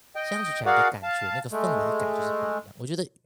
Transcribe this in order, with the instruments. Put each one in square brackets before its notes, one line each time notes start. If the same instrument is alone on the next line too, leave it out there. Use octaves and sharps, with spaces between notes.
[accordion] D#5 G5
F#4 G#4 A#4 D5 F5 F#5
F5 A5
G#3 A3